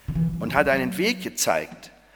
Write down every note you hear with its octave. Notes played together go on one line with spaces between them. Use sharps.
D3
E3
F#3
E3
G3
F#3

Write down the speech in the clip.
und hat einen Weg gezeigt.